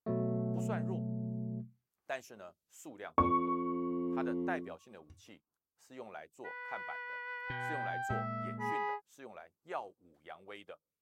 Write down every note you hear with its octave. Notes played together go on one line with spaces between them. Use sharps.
B2 F#3 A3
F2 C#6
B4
B2 G5
A#2 G#3 E5
G#4 B5